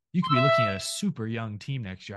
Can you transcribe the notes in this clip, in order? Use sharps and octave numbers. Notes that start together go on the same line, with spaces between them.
C6
E6
E5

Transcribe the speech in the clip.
you could be looking at a super young team next year.